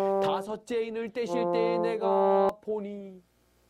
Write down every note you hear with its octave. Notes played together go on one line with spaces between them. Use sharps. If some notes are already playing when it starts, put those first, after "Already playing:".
Already playing: G3
F3
G3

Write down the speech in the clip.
다섯째인을 떼실 때에 내가 보니